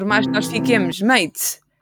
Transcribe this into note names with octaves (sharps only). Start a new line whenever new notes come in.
C3
E3
E3
C3